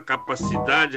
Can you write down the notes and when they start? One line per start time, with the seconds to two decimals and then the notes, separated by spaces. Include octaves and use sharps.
0.13 B5
0.27 E5 B6
0.39 C2 G#2 D#3 A#4 C6
0.54 B4 D#5 F#5 A5 A#5 C#6
0.71 F#5 B5 C#6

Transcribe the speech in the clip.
capacidade